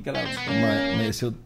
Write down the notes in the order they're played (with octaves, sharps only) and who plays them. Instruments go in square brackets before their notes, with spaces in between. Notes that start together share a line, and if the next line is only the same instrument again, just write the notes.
[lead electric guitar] C#4
C4
B3
[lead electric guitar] A#3 [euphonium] C#4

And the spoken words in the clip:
que ela amanheceu